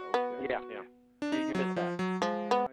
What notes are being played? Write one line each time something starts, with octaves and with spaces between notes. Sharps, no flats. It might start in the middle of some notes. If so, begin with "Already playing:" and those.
Already playing: F#4
B3
D4
D#4
F#3
F3
F#3
F3 G#3
B3